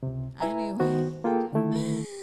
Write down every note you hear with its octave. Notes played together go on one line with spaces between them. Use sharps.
C#2 C3
E4 B4 E5 G#5 A#5
D#3 B3 F#4 C5
A#3 F4 G#4 A4 G5
D3 D#3 A3 E4